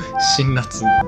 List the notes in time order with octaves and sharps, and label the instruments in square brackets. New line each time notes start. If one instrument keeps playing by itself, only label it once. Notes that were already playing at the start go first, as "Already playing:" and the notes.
[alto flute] G5
G5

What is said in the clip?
辛辣。